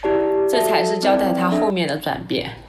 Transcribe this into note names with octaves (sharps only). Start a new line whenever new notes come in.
E4 G4 D5 A5
F#4 A4 E5 A5
C4 E4 B4 D5 G5
D4 A4 E5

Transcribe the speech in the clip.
这才是交代他后面的转变。